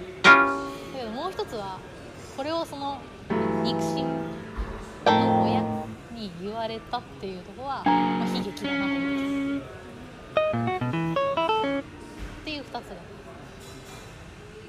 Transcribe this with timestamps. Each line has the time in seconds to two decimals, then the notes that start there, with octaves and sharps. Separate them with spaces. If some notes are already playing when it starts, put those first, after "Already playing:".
0.24 C#4 E4 F4 G4 A#4 B4
3.30 G2 E3 F#3 A3
5.06 F2 A2 D#3 A4 G5
7.86 F#3 A#3 D4 A#5
8.64 C#4
10.37 D#5
10.53 A#2
10.67 F#4
10.81 B2
10.93 E3
11.16 C#5
11.37 E4
11.49 A4
11.64 C#4